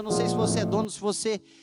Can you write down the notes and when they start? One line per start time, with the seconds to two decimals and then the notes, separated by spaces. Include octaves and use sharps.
0.09 A#2 F3 G#3 B3 D#4
0.40 A1 A2 F3 A3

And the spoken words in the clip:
Não sei se você é dono, se você